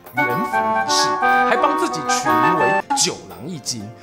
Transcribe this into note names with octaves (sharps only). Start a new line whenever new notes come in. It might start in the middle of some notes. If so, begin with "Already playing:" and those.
D4 F#4 F#5
A3 G5
G5
D4 F#4
G#5
B3 G5
D#4 F#4
B3
G5
D#4 F#4 G#5
A5
G3 A5